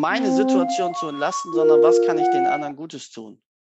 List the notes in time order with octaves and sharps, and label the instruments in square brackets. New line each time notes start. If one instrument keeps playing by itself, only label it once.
[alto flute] C4
F5
C#6
[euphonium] F4 [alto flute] A#4
[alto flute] F#5